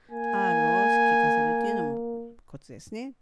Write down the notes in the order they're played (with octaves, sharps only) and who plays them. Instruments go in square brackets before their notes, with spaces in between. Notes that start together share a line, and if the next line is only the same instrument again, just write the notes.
[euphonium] A#3 [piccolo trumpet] G#5